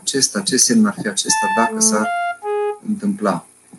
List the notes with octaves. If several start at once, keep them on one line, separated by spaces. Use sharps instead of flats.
A5
A3
F5
G#4